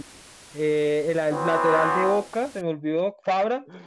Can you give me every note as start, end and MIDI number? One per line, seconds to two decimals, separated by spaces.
1.31 2.23 52
1.31 2.23 54
1.31 2.23 59
1.31 2.23 60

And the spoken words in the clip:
eh, el, lateral de Boca, se me olvidó, Fabra,